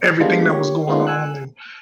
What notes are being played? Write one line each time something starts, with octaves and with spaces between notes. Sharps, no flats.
G3 G#3 A#3 B3 D4 F4
A#3 G4 C#5
G#3 A#3 B3 C#4 D#4 F4
G#5 E6 F#6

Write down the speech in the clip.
everything that was going on and